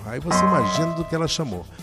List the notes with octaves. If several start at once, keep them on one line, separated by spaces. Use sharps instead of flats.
F#2 D#5 C6
E5